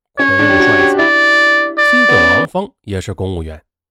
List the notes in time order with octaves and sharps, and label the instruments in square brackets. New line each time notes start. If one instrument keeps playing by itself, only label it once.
[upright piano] C#4 [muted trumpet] C#5
[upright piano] D4
G4
F#4
G4
[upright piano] E4 [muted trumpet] D5
[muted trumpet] D5
[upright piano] B3
C#4